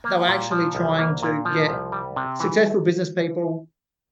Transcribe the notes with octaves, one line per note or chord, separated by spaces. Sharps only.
A#3
A#2
F3
C2
A#3
A#2
F3
C2
G3
C3
E3